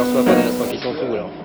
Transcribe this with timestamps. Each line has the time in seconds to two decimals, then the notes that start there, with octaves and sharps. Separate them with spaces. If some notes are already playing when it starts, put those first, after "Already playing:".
Already playing: B3
0.26 F#3 A#3 D#4 F#4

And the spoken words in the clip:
reçoit pas dès l'instant qu'ils sont sous, alors.